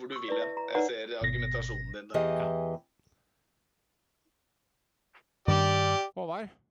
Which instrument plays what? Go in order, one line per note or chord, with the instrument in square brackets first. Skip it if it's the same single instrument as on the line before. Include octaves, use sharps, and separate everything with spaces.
[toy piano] C#6 E6
E4 B4 D5
E5
A#5
D#4 B4 C#5 D5 F#5 A#5
[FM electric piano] G#1 B2 A#6
[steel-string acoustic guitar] E2 E3 G4 G#4 D#5
[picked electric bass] G2 D#3 [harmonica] G4 D5